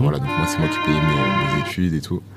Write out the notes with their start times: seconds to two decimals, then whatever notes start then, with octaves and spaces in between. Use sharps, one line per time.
0.18 C4
0.26 D4 F4
0.59 D#4 F4
0.82 D#4
0.93 D4
1.16 G3
1.38 G3